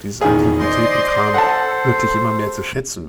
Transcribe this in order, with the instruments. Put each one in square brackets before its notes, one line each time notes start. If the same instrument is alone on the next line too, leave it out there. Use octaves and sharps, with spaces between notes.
[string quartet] E2 A#2 [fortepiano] D#3 G#4
[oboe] C5 [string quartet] D5 D#5 C6
[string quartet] A4 [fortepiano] F#5 A5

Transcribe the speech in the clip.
dieses Antiquitätenkram wirklich immer mehr zu schätzen